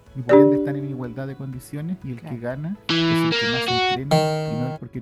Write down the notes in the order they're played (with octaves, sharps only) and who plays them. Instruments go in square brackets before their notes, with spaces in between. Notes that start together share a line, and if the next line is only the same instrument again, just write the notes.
[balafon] D4 G4 D5
[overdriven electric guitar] E3
A#3
F#4
[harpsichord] D#3